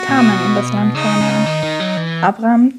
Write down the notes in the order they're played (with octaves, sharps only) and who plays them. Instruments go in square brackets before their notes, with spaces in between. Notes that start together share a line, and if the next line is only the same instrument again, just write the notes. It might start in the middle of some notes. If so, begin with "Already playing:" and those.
Already playing: [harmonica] F#4
[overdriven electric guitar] A#2
B2
[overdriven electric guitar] C#3 [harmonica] D#4
[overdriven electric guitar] C#3
D#3
D#3
F#3
E3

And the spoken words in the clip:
kamen in das Land Kanaan. Abraham